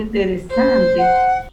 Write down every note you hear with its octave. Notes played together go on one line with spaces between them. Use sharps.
C5
F#5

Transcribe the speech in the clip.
interesante